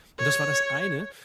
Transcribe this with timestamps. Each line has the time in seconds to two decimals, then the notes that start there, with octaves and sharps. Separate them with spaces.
0.19 C#5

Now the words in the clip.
Und das war das eine.